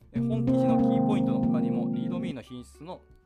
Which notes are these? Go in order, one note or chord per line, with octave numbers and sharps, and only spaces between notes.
C3 A#3
C3
C3 C4
C3
A#3
G#3 C4
D#3
G#3 C4
G#3
F3 A#3